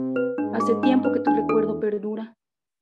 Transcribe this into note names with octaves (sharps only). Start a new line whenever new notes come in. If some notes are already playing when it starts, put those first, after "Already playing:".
Already playing: C3 C4
B4
G#2 G#3 D4
G#4
D4
B4
E2 E3 D4
A4